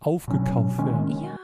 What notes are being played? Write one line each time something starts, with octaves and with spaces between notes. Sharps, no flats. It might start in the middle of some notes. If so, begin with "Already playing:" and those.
B2 F#3 C#4
D#3 G#3 C#4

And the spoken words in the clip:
aufgekauft werden. Ja,